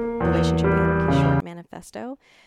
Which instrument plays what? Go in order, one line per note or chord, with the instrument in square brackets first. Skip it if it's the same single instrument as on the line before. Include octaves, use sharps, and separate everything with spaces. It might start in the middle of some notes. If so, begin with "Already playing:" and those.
Already playing: [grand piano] A#3
E2
G3
C#3